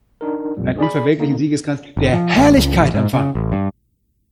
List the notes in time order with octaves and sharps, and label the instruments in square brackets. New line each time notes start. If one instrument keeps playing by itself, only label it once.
[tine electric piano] D4 D#4 A#4
B1 F2 A#2 G3
G#4 D5 G#5 B5
D3 A#3 D#4
[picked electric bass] G1
F3
A1
C#2
A1
G#2
C#3
A1
G2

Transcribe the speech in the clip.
Ein unverwelklichen Siegeskranz der Herrlichkeit empfangen.